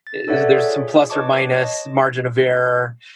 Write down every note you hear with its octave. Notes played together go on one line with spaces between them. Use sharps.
A6
A4 B4 C#5 D5 E5 F#5
F4 G#4
B4 C#5 D#5 A5 C#6 D6
D#5